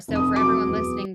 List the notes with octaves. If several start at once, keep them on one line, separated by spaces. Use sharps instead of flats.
F1
D#6
F#3 D6
E2